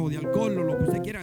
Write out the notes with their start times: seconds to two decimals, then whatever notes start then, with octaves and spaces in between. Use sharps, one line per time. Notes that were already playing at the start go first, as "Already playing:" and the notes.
Already playing: C3
0.13 E3
0.24 C4 C5
0.35 C3
0.56 E3 C4 C5
0.71 B3 B4
0.77 C3
0.88 F3 F4